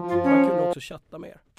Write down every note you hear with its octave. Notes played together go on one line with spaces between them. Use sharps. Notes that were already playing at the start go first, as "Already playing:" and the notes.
Already playing: F3
F4
C#4